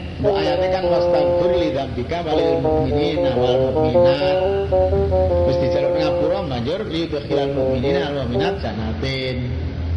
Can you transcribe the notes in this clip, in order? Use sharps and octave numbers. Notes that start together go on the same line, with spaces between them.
G#3
G3
F3
F#3
F3
D#3
E3
D#3
D3
F3
B2
B2
C3
D#3
F3
F#3
F#3
G3
F#3
G3
F#3
F3
C#3
C3
C#3
G3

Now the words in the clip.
mbok ayate kan wastaghfir li dzambika walil mu'minina wal mu'minat. Wis dijaluk ngapura banjur li khilal mu'minina wal mu'minat janatin